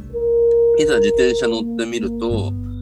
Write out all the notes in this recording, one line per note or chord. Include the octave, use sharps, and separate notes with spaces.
A#4
A#3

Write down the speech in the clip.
いざ自転車乗ってみると、